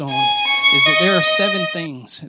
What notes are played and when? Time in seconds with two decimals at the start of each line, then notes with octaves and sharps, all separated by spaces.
0.10 G#5
0.48 C#6
0.86 D#5